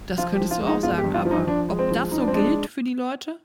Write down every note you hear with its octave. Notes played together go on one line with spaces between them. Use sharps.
F3 F4
G4
F3
F4
G#3
D#4
G1 F4
G4
G2
F4
F3
D#4
F3 D4
G#3
C4
F3
F3 D#4
D4
C4
G#3 D4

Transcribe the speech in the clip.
Das könntest du auch sagen. Aber ob das so gilt für die Leute?